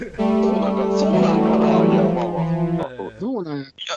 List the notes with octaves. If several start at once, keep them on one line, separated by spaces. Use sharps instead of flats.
G3 A3
E3 F#3
E3 F#3
E3
F3
E3